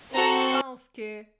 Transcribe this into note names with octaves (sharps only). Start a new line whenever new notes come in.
C4 F#4 A4 A#5